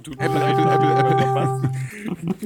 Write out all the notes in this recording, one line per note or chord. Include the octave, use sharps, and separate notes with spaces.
C3 G4